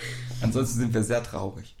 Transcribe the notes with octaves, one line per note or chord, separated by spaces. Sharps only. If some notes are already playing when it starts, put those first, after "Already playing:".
Already playing: B2
A#2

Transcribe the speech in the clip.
Ansonsten sind wir sehr traurig.